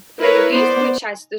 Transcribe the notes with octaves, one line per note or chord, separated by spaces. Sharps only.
E4 A#4 B4 C#5
B3 C5 D5